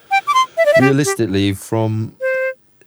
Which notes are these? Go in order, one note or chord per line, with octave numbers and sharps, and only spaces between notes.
G5
D6
C6
E5
D5
E5
G4
G4
C5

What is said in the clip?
realistically from